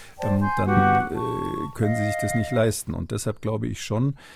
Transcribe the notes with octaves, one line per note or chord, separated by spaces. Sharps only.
C5 D5 G5 A5
G#5 C6 G6
F#4 G4 B4 F#5
A5 C#6
D#5 F5